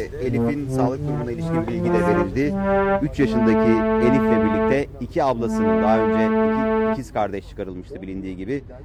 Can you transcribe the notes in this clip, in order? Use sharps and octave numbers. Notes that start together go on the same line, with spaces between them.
A#2
C3
D3
E3
F3
G3
A3
A3